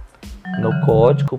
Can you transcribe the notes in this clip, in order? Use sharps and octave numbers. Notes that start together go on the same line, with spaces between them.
F#3
E3
D3
C#3 E3
C#3